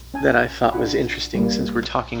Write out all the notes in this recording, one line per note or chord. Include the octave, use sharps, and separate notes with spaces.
C#4 G#5 A5
D4 F4 F#4 F#5 G#5 B5
G3 A#3